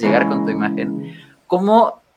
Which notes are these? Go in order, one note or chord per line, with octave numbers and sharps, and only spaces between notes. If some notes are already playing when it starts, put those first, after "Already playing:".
C#3 E3 G#3 A#3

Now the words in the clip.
llegar con tu imagen. ¿Cómo